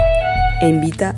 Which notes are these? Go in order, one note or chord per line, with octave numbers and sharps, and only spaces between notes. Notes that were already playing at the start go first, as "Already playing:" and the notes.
Already playing: E5
F#5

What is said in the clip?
e invita